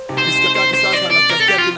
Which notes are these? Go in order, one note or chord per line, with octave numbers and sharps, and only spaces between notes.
C5
C5
C5
D5
D5
A#4
A4
G4
F4